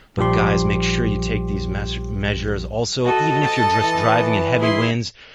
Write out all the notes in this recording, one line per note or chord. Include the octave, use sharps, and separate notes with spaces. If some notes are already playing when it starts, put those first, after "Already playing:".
A#1 F3 G3 G4 C6
F#4 A4 D#5
A5
E3
E4 G#4 C6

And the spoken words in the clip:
But guys, make sure you take these mes- measures. Also, even if you're just driving in heavy winds,